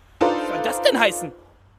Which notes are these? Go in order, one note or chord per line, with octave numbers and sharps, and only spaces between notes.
D4 D#4 F4 A4 B4 C5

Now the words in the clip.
Was soll das denn heißen?